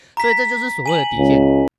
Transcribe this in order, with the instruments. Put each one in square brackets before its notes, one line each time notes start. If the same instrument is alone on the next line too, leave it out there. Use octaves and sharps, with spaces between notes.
[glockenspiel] A#5 B6
G#5 D#7 F#7
[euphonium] C#2